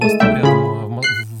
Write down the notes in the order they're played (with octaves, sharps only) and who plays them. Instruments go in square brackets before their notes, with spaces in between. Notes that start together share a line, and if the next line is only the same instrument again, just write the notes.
[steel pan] G#3 A3 A5 [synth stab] D#7
[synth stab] B1 G3 E5 [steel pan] A3 G5
[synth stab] C#3 B5 [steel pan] F4 G#4
[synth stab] F#6 C7